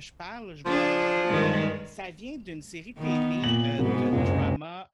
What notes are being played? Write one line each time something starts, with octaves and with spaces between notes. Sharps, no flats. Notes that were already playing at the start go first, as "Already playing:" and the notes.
F3 D4 G#4
G2 D#3 G#3
D#3 B3
A#2 F#7
C2 G#2 B2 B3
F#1 C#2 C3 G#3